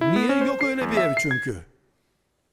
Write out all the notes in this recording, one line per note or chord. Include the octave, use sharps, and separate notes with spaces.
E4
B3
C#4
C5
C7
E2
E5
C7
G#6